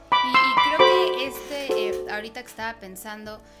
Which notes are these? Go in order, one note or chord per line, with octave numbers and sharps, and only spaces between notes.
B5 D6
C6 E6
B5 D6
F#4 A4 C5 B5 D6
F#4 A4 C5